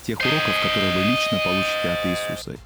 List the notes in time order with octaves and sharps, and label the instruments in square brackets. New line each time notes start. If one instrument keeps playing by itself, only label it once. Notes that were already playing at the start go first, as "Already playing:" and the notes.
[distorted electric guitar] C5 D#5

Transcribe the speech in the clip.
тех уроков, которые вы лично получите от Иисуса.